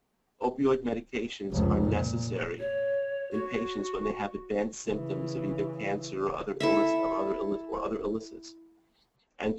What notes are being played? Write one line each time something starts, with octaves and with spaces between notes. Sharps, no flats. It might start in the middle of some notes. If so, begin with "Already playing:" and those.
F1 C#2
A#2
C#5
F#4
C#3 E3
E4 A4 E5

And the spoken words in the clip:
opioid medications are necessary in patients when they have advanced symptoms of either cancer or other illness or other illness or other illnesses and